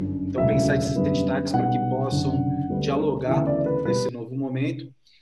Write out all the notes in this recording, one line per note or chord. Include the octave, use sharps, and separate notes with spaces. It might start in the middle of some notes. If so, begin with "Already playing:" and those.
Already playing: G1 F#2 D3
E1 D2 C#3 F#3 E5
F#2 D3 G3 B3
B1 B2 G3 B3 F#5
F#1 F#2 D3
D2 D3 G3 B3
D2 C#3 E3 B3 E5
D5
B4
B2 G3 B3 B4